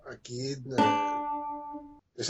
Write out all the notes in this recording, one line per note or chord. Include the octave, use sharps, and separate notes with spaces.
D4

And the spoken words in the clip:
aquí eh, es